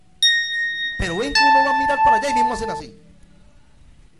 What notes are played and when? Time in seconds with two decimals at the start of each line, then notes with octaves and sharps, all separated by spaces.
0.22 A#6
1.35 A5